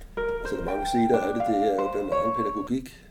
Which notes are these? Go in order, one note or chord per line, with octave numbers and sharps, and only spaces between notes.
A#4
C5
G5
D4
F5
C5
C#5